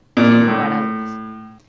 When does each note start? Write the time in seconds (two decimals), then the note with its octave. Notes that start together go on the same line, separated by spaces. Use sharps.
0.17 A#2
0.47 A2